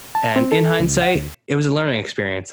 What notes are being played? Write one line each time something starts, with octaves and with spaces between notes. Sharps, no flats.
A5
C4
A4
C#2
F#5
D2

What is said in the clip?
and in hindsight, it was a learning experience.